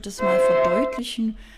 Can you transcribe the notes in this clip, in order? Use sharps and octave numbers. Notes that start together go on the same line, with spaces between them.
C5 E5